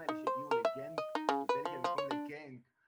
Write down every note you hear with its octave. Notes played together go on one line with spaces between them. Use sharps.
D#4
C5
A#4
E5
D#5
D#4
C#3
B4
F3
F3
C#5
D4